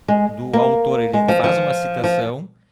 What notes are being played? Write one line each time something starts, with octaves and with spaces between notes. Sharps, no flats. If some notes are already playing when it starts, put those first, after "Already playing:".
G#3
A#3
G#3
F3
F3
F3